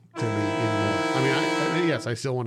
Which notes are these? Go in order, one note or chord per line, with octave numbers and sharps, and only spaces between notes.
D#3 F3 E4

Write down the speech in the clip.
to me anymore. I mean, I I- yes, I still want